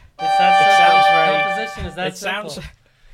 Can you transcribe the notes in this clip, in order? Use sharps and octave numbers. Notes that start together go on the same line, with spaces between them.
D5 G5